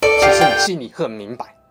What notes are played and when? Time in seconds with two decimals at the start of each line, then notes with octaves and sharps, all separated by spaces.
0.02 A4 D5
0.22 F4 G4
0.41 G5